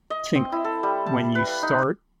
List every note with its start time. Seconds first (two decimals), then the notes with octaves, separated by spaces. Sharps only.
0.10 D#5
0.35 C4
0.52 E4
0.64 A4
0.83 G3
1.06 A5
1.35 B4
1.47 F5
1.63 D#4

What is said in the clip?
I think when you start